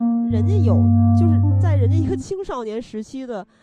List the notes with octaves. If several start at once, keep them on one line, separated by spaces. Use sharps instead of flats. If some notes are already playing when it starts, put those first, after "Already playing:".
Already playing: A#3
G2
D4
C4